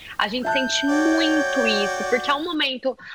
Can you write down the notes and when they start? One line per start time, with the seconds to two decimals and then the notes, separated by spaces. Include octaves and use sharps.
0.45 E5 A5 F#6 G6
0.89 F#4 C#5 D5 G5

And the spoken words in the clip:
a gente sente muito isso, porque é um momento